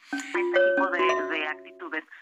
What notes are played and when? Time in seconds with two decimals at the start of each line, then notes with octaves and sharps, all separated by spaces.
0.13 C#4
0.34 F4
0.56 C#5
0.77 C#4
0.99 F#4
1.09 E5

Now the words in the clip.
este tipo de, de, actitudes